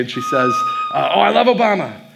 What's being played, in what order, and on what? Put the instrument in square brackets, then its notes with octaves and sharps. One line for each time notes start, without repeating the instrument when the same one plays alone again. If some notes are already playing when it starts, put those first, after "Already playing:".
[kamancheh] D#6